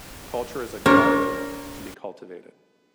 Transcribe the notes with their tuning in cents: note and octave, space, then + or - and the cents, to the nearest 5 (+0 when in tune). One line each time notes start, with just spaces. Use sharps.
D4 -45 A#4 +0 C#5 -45